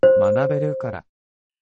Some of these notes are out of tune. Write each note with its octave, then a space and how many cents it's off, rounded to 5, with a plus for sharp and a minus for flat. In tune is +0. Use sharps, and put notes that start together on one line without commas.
C5 +10